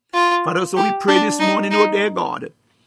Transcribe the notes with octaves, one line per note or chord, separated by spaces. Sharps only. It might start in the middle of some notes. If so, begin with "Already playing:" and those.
F4
G4
D4
D#4
D#4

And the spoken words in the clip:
Father, so we pray this morning, oh dear God,